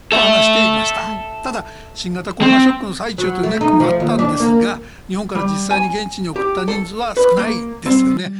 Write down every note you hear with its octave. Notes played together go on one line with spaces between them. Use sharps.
A4 E5
C4
F#3
A3
D#4
F3
D#2
D4
A#3
G3
G#5
G4
A4
B4
A#3
C4